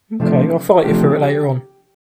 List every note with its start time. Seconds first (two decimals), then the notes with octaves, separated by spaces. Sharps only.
0.20 C3 F3 A3 D4 F4
0.83 C3 F3 A3 D4 F4 G4
1.17 G4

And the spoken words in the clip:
Okay, I'll fight you for it later on.